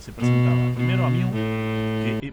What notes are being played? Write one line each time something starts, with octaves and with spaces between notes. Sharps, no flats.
B2
B2
A2